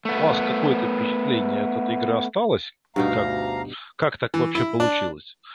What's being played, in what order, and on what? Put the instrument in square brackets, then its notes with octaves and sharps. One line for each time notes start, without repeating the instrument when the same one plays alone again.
[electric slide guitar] A3 B3
[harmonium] D2 F5 A#5 [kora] G2 B2 D#4
[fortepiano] E3
E4
D4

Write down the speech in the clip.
вас какое-то впечатление от этой игры осталось? Как, как так вообще получилось?